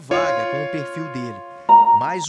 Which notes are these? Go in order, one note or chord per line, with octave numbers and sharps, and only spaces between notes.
F4 C#5
A#5